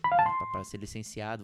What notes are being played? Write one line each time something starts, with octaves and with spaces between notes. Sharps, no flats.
B5
F5
A5
C6